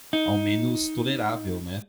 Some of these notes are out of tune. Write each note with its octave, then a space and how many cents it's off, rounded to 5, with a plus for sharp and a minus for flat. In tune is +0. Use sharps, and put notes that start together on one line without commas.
D#4 +15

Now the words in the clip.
ao menos tolerável, né?